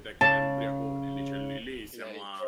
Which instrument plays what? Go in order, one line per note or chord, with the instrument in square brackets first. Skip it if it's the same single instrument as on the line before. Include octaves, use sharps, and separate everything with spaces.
[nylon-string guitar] C#3 [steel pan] A5